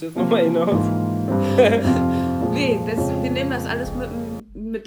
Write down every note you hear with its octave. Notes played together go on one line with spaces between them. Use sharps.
C3 F3 A#3 F4
G#2 E3 A#3 F4
G2 G3 C4
F2 C3 F3 C4 F4
A#2 F3 G#3
F2 C#3 F3 G#3 C#4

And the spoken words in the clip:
du jetzt nochmal hinaus? Nee, das, wir nehmen das alles mit, mit